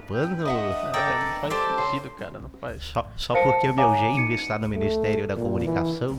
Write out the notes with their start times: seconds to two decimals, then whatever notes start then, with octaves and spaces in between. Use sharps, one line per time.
0.14 G5
0.45 D#5 E5 F#5 D#6
0.94 A4 A#4 D5 G5
1.50 G4 A4 C5 D5
1.78 C#3 C6
3.34 A#4 C5 F5 A5 C#7
3.78 C#5 E5 F5 G#5 A#5 D6
4.16 D#4 C#7 D#7
4.74 A3
5.35 A#2
5.65 E3